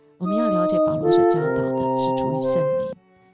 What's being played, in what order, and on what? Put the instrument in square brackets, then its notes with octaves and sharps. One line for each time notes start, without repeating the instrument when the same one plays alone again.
[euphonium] D#4 [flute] D#6
[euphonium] F4 [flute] A4
[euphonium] C3 [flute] A#4
[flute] A#5
C5